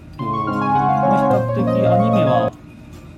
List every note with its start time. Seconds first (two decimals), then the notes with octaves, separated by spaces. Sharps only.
0.19 C#3 C6
0.33 C#6
0.47 G#3 C4 D#4 F6
0.61 G#5
0.75 C#3 F#5
0.88 F5
1.02 G#3 C4 D#4 C#5
1.22 C#5
1.30 A#2 C5
1.49 C#5
1.58 F3 A#3 C#4
1.67 D#5
1.85 A#2 F5
1.99 C#6
2.13 F3 A#3 C#4 D#6
2.27 G#6